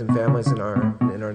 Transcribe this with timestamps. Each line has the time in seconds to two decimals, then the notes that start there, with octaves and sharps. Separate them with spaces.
0.09 B2
0.28 C#3
0.46 C#3
0.76 B2
0.82 A2
1.01 B2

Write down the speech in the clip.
and families in our in our